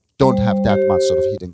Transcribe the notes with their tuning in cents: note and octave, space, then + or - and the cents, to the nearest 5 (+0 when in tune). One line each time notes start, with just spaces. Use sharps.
G3 +0 C5 +0
G4 -30 C5 +30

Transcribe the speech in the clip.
don't have that much sort of hidden